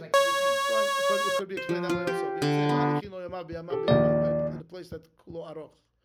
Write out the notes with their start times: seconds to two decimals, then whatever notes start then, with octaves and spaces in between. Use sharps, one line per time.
0.14 C#5
1.57 C5
1.69 F3
1.89 F4
2.07 G4
2.42 D3
2.69 B3
3.70 G4 A4
3.88 A#1 D#2 D5